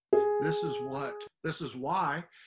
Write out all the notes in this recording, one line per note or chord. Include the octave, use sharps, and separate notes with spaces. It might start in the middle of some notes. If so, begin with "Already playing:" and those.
G#4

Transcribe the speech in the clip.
This is what, this is why